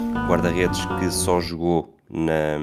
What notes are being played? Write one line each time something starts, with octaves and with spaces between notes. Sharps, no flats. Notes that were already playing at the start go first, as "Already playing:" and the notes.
Already playing: A#3 D4
G#1 B3
F3
F#2 D4
B3
F#3 A#3
F2